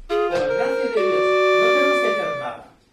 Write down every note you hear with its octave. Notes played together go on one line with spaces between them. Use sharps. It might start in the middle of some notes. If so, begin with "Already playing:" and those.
F4 G#4
C5
A#4
F#4 D5